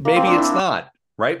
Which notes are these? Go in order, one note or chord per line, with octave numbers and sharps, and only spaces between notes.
A#3
C4
D4
E4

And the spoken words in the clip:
maybe it's not, right?